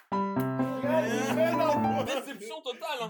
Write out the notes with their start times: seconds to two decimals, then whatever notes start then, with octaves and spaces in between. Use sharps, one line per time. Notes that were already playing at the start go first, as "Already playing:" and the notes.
0.12 G3 B5
0.36 C3
0.59 C4
0.83 B2
1.06 A3
1.29 B2
1.53 D4 B5
1.68 A5
1.76 A2
1.84 G5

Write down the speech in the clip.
Rien de rien à voir. Déception totale, hein.